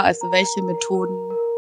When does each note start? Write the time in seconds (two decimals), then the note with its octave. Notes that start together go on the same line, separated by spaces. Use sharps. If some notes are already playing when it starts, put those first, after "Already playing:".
Already playing: A#4
0.21 A#5
0.58 A#4
0.94 A#4
1.30 A#4